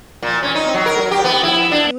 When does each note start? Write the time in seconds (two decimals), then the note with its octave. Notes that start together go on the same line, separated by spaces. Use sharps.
0.23 A#2
0.43 C#4
0.55 D#4
0.74 F#3
0.86 A#4
1.11 G4
1.24 B3
1.43 E4
1.71 D4